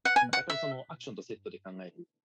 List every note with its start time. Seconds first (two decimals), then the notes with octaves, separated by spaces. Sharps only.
0.05 F#5
0.16 G#5
0.33 F#5
0.50 E5